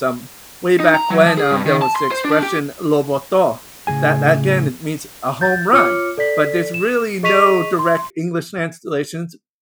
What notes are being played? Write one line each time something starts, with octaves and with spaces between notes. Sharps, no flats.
D#4
A#5
F#3
F3
G#4
G2
D#3
A5
C6
C5
D4
G4
A2 C#3 F3 G#4 G#5
G6 A6
F4 C#5 D6 F6 C#7
A4 D5 B6
E7
G#4 D#5 C#6 B6 D#7 F7
C6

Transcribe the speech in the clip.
Um, way back when um, there was the expression "lo botó," that, that again it means a home run but there's really no direct English translations